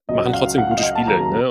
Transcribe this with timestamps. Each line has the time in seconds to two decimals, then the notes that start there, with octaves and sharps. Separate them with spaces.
0.09 C#2 C#3 F#3 D#5
0.26 F#5
0.33 F5
0.58 F#5
0.71 F5
0.78 D#5
0.83 F5
0.95 A5
1.07 D#2 C#3 F#3 A#5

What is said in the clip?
machen trotzdem gute Spiele. Ne?